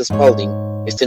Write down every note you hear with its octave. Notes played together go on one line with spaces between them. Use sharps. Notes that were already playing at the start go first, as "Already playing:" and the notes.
G#2 C#5